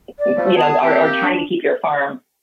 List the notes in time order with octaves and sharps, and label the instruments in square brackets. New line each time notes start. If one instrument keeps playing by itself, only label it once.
[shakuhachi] D5
[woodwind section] F3 G3 A3
[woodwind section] B3 G#4 [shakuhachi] A5
[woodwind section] A#3 C4 G4
[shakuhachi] D4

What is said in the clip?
you know or, or trying to keep your farm